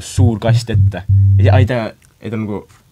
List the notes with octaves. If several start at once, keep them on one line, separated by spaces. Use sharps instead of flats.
G2
A#2
G#2
G2
G2